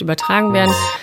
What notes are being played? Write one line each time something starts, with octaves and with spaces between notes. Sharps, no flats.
A#5 D#6
A#2
F#2 C5 A#5 A6 F7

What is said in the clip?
übertragen werden.